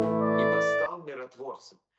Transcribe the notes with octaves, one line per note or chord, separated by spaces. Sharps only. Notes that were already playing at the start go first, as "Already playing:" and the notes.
Already playing: A2 E3 A3 E4
D5